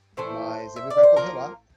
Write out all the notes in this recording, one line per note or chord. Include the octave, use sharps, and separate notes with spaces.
A2 E3 A3 E4 C5
E5
D5
C5
F3 A#3 F4 A#4